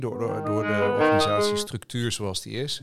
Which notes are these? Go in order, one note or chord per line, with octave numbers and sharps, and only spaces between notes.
B3
D#3
D#4
G#3
B3
D#3
D#4
G#3